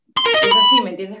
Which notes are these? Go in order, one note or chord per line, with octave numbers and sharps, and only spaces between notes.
C6
A#4
D#5
A#4
B5